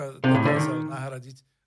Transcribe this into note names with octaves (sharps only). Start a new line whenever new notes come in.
C3
A2
D3
D#3